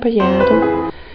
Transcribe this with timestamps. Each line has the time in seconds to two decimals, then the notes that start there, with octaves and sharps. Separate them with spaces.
0.20 F2 C5
0.40 B4
0.51 E3
0.62 G#4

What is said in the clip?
på hjertet,